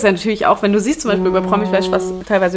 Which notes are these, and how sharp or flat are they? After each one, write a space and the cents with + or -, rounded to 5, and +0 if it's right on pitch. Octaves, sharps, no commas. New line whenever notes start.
F#3 -5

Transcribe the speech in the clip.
ja natürlich auch, wenn du siehst zum Beispiel über Promiflash, was teilweise